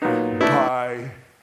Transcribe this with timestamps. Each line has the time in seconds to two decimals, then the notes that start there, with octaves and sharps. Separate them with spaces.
0.02 A#2 F#3 B3 D#4
0.40 E3 A3 D4 E4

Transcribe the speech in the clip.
by